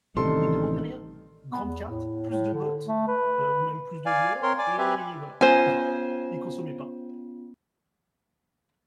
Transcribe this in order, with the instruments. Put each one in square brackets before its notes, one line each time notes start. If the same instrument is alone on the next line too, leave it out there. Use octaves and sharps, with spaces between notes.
[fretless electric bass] A1 C3 G3 [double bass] D#3 [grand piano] A4 C6
[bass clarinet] B3
E2
A2
A2
D3
A3
B4
[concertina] D5 F5 G#5
C4 A#4 C#5 C6
D5 G#5 D6
C4 G4 B4 E5 G#5
[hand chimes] B3 C#4 F4 [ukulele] C5 G#5